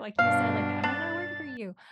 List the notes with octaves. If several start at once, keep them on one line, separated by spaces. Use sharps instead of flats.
G2 B2 D4 F5
D4 A6